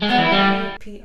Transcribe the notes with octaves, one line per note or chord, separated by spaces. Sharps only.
G#3
B3
E3
E4
G3